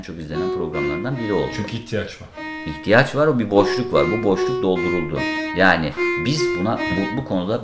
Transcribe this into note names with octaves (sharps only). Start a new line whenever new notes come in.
F#4
F4
D#4
D#4
F#4
F4
F#4
F4
D#4
F4
F4
D#4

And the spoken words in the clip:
çok izlenen programlarından biri oldu. Çünkü ihtiyaç var. ihtiyaç var, o bir boşluk var. Bu boşluk dolduruldu. Yani biz buna bu, bu konuda